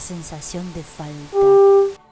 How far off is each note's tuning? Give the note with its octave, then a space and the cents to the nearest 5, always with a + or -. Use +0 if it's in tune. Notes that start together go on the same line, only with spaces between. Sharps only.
G4 +15